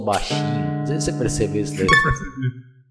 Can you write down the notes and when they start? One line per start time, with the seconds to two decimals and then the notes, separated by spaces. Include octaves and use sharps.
0.30 D3 G#3
1.89 C#6 A6